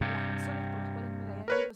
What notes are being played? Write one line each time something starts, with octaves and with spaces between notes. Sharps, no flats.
G2 C3
A#4 B4 C#5